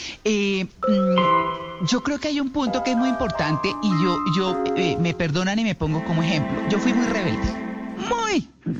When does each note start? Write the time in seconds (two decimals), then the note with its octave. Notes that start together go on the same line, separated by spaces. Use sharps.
0.83 C5 E6
1.18 E3 G4 C6
2.67 G4 B4 D#5 F5 G#5 A5
2.97 E5 D6 G6
3.34 D#5 G#5 A#5 C6 D6
3.69 D4
3.90 C6 D#6 E6 A#6 C7
4.46 C#4 F#4 G#4 F5 A#5
5.87 G3 A3 C4 E4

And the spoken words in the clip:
Eh, mm, yo creo que hay un punto que es muy importante y yo, yo eh, me perdonan y me pongo como ejemplo. Yo fui muy rebelde. Muy.